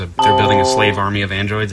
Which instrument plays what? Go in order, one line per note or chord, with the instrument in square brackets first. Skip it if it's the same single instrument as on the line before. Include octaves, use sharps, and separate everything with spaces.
[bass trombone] C3 [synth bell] A5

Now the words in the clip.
a they're building a slave army of androids.